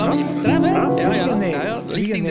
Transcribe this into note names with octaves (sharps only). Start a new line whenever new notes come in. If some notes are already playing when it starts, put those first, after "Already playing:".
Already playing: C#3 F3
D4
D4
C#3 F3 E4
F4
F#4
B4
C#3 F3 B4